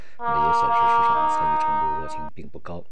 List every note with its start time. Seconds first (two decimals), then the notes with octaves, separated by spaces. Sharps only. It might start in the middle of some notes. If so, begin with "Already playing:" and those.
0.22 A#3
0.68 A#3
1.15 D#4